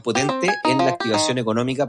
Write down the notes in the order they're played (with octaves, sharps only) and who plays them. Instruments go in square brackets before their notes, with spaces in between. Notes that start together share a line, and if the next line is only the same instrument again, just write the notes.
[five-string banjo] G4
C4
G#5
D#4
F3
G4
D#3